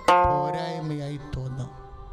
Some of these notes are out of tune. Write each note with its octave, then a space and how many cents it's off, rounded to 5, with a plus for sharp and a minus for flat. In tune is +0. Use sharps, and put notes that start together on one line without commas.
F3 +30